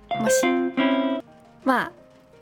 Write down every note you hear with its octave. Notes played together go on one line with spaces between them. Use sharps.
C#2 F5
C5
C4 F4 F5
C4 C#4 E4